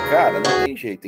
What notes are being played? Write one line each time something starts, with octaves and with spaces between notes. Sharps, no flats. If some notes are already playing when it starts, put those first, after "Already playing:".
Already playing: D2 C#3 E3 G#4 A#4
F#4 G#4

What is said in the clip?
Cara, não tem jeito.